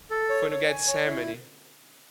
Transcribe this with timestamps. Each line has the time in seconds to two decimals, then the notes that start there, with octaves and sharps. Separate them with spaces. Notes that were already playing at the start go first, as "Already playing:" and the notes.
0.11 A4
0.30 C#5
0.50 C#5
0.68 G#5
0.88 C#5
1.07 E4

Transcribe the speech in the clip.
foi no Getsemane,